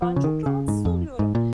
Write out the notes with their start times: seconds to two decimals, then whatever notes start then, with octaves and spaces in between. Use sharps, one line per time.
0.02 F3
0.16 C#3
0.24 D#3
0.46 C#3
0.68 G#2
0.85 F2
1.19 G#2
1.35 A#2